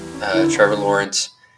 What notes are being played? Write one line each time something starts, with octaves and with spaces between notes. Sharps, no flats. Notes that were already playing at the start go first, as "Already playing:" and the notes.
Already playing: E2 G3
C#4
D3 E4
D3
D3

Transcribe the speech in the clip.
uh, Trevor Lawrence.